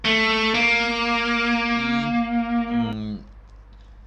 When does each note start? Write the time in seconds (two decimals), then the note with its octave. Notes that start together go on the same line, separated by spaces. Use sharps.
0.05 A3
0.54 A#3